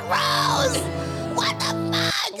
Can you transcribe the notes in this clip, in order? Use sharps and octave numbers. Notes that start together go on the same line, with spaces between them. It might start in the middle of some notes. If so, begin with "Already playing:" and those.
Already playing: G2 D3 D5 F5
D5 F5
F2 C#3 E3 E5
A2 E3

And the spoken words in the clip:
Rose! what the fuck?